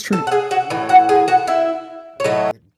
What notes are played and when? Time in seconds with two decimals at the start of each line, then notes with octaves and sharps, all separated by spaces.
0.12 A4 A5
0.27 F#5
0.31 G#4 G#5
0.51 F#4 F#5
0.70 A2 E3
0.89 F#4 F#5
1.09 G#4 G#5
1.28 F#4 F#5
1.47 E4 E5
2.20 C#5
2.24 A2 F#3 A3 D#4 D#5